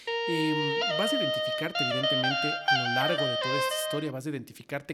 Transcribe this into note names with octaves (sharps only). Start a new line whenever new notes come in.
A#4
F5
D#5
F5
D5
D#5
G5
F5
G5
F5
G5
D#5
D5
D#5
C5
D#5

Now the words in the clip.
Em, vas a identificarte evidentemente a lo largo de toda esta historia, vas a identificarte